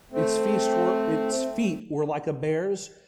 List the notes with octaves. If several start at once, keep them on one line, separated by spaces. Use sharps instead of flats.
A3 C4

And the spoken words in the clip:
Its feet were, its feet were like a bear's.